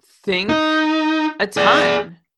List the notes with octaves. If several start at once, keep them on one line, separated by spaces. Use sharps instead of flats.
D#4
G#4 D5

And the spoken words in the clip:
think a ton.